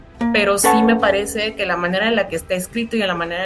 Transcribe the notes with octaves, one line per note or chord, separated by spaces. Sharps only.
A#3
C#4 A4 B4 C#5 F#5 A5